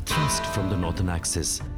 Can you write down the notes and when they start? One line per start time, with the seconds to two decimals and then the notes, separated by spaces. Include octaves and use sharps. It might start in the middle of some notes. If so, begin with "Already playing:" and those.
0.10 E3 A3 G4 B4 C5 D#5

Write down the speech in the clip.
thrust from the northern axis,